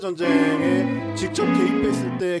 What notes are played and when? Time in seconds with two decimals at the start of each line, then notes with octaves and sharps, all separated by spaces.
0.22 C#4 D4 F4 F#4 C5 D5
0.56 A#2 C4 C#4 B4
0.96 G#2 E4
1.37 F3 G#3 A#3 B3 C#4 G#4
1.85 B2 F3 A3 C4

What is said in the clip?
전쟁에 직접 개입했을 때